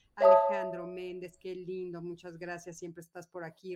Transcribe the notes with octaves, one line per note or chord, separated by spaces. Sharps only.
C#5 E5 A5 D#6